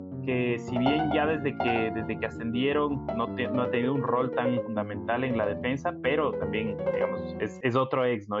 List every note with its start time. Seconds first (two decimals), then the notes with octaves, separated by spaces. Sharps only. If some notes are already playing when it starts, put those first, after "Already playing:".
Already playing: F#2
0.12 C3
0.30 F3
0.49 A#3
0.67 B1
0.76 E5
0.86 D2 F5
0.99 F#5
1.04 E1
1.11 F5
1.24 A1
1.42 A1
1.60 F2 F5
1.68 F#5
1.76 E3 F5
1.98 D#2
2.16 F1
2.35 D#3
2.53 G3
2.71 D2
2.91 D2
3.08 G3 E5
3.27 G2
3.45 A3 D#5
3.54 D5
3.64 E3 B4
3.73 A#4
3.83 C#3 A4
3.95 A#4
4.01 A#3
4.07 A#4
4.19 D#3 B4
4.33 D#3 A#4
4.45 C5
4.56 G#3 C5
4.76 G#2
4.94 F2
5.12 A#3
5.30 F#1 C#5
5.43 D5
5.49 E2
5.68 E3
5.86 E3
6.04 E2 B4
6.23 G#3
6.33 B4
6.41 D#2 A#4
6.55 A#4
6.60 D#2
6.67 B4
6.78 F#3 C#5
6.86 C5
6.93 B4
6.98 F#3 C5
7.17 E2
7.35 F#3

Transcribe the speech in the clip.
que si bien ya desde que, desde que ascendieron no, no ha tenido un rol tan fundamental en la defensa, pero también, digamos, es, es, otro ex, ¿no?